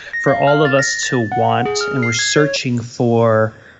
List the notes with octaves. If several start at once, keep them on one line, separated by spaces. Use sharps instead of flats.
A#6
F5
F6
A6
A#6
A6
F#5
G#4
F6
C7
G#6
C#5